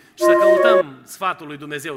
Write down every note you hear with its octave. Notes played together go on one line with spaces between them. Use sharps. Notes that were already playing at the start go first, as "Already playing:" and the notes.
F4 D#5
D#5
F#4 C#5